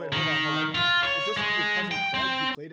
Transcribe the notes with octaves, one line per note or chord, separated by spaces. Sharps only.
D#3
F4
C#5
G#3
G5
C4